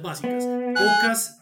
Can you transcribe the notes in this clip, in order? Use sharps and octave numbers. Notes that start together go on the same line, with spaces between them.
B3
G#5 F#6